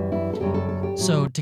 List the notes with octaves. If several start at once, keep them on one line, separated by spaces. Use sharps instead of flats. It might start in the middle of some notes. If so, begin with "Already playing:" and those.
Already playing: F#2 E3 G3
E4
A4
F#2 C#3 G3 G4
A4
A4
G4
A2 F#3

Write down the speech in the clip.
So, to